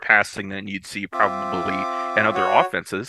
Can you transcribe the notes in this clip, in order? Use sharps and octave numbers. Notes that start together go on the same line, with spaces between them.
C4 F4 E5 D6
F#4 C#5